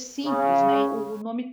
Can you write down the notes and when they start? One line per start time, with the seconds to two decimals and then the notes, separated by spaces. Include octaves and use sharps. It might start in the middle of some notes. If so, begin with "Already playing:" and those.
0.24 C#3